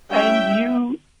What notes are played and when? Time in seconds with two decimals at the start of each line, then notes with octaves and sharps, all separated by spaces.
0.12 G3 C#4 E4 E5 G5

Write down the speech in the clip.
And you,